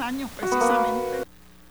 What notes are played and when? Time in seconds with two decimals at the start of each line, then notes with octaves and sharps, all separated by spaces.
0.43 F#4
0.52 B3
0.61 A#3
0.70 B4